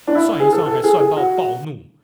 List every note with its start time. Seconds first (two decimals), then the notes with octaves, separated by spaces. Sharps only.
0.07 D4
0.15 E4
0.40 G#4
0.53 A4
0.66 A4
0.84 G#4
1.00 G#4
1.17 F#4